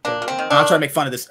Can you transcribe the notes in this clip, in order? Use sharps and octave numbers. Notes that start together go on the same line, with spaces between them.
A#3 D4
A#3
C4
D#3
D#3 D4